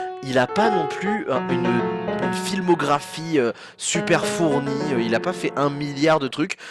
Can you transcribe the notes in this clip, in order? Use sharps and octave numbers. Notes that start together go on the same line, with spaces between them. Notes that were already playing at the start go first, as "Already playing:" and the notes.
Already playing: F#4
A4
G#4
F#4
G#4
G#4
F#3
F3
F#3
A3
G#3
F#3
G#3
G#3
B3
A3
F#3
F3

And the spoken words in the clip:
il n'a pas non plus une une filmographie super fournie. il n'a pas fait un milliard de trucs.